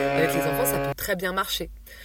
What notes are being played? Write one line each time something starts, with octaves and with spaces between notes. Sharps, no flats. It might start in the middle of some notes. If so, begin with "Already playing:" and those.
Already playing: C#3
C#3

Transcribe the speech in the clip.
Avec les enfants, ça peut très bien marcher.